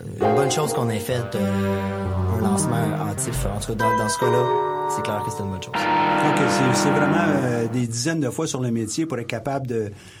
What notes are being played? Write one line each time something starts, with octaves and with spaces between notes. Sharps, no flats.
F#4 G#4 C5 F5 G5
A#3
G2
G3
F#2
G3
D#3
C3
G1
B4 E5 B5 G6
D3 F#4 G#4 A#5 D6
G2 D#3 F4 A4 A#5